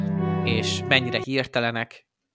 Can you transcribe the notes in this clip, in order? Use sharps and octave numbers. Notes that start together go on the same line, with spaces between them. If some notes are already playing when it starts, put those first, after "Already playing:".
Already playing: G2 E3 G3
F#4
F#4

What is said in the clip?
és mennyire hirtelenek,